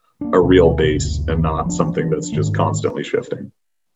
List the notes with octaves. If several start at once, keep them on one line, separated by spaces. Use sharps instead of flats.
A#3 D4
D2 B2
A1 B2 B3
F#1 D2
F3 B3 D4
G#2 D#3 A3